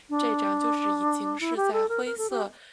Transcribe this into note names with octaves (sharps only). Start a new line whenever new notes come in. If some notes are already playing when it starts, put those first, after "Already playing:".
D4
E4
G4
A4
A#4
A#4
A4
G4